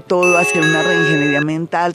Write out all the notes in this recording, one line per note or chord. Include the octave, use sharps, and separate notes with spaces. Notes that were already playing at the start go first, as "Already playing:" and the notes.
F#4 G#4 C#5 E7
G#6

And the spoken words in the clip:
todo, a hacer una reingeniería mental.